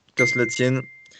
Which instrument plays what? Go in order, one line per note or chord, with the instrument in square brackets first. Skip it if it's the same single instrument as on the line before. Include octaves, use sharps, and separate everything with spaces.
[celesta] C7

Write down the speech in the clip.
cela tienne,